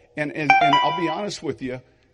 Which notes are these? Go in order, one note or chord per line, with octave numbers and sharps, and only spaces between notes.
G5
F5
B5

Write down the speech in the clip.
And, and, and I'll be honest with you,